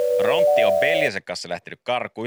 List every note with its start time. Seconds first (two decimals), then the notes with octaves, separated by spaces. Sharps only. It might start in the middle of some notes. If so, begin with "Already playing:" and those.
Already playing: B4 C#5 D5
0.10 B4
0.38 D5
0.47 F#5
0.56 E5
0.73 E5
0.92 C#5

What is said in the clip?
Rontti on veljensä kanssa lähtenyt karkuun.